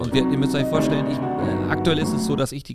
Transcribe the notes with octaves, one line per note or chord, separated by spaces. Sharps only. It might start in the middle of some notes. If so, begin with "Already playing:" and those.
Already playing: D5
C2 C3 D#3 F#3
D#5
D2 C3 D#3 G3 D5
D4
D#4
D4
F#4
G1 G2 D#3 F#3
F#4
A1 A2 F#3